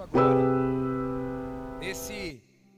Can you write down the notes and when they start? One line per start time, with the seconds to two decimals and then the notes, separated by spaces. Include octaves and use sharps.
0.14 C3 G4 G#4 B4 E6